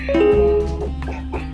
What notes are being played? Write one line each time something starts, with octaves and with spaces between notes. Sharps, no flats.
C#5
E4
G#4